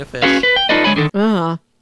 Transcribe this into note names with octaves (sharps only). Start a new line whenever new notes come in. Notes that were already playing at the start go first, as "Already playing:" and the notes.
C#4 F#4 G#4 B4 F5
B4
G5
D#4 F4 A4 B4 D5 D#5
D3 G#3 C#5 G#5 B5
D3 D#3 A4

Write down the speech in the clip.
a fish. Uh,